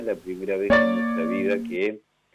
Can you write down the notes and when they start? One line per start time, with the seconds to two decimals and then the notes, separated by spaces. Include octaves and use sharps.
0.70 A#3 C#5 D5 A6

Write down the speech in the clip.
la primera vez en nuestra vida que